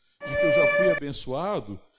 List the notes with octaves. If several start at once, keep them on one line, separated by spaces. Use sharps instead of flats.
D5